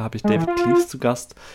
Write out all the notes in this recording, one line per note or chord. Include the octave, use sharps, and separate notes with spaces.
G#3
E3
F4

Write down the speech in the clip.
habe ich David Cleaves zu Gast.